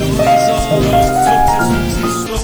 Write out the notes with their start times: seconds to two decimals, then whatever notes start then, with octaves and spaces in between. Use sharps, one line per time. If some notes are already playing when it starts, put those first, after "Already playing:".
Already playing: C3 D#3 D#5
0.19 D#5
0.26 F5
0.71 C3 D#3 D#5
0.93 F5
1.09 F5
1.16 F#5
1.27 G#5
1.48 A#5
1.59 A#2 F3 F6
2.03 D#6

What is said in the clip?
lo hizo. Hizo Jesucristo.